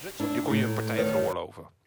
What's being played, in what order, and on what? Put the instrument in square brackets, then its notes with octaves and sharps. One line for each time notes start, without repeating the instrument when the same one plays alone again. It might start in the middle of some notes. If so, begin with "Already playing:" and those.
[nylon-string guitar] D4 E4
[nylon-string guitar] A2 [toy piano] E4
[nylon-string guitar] D2 D#3 [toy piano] B4 C#5 D#5